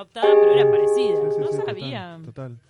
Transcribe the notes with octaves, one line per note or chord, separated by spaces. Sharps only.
G4 G#4 D#5 G#5